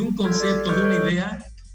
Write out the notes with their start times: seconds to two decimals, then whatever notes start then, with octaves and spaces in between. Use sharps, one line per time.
0.24 F4 A4 F6 G#6
0.40 G4 D5
0.69 A4 B4 D#5 C#6 F6 G6
0.84 A4 C#5 D#5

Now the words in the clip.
un concepto, de una idea,